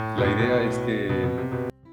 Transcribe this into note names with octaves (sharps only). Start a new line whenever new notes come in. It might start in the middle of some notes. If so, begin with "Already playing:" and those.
Already playing: A2
B2
A2
B2
B2
B2
B2
C3
B2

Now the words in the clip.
La idea es que,